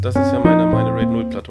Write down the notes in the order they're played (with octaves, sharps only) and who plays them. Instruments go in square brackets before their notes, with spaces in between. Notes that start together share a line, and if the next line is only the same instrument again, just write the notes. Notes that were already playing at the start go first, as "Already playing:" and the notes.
Already playing: [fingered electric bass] G2
[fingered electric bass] C4 [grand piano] C#4
[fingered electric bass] F3 [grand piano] D#4
[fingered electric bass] A#2 [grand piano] C4
[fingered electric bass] A#3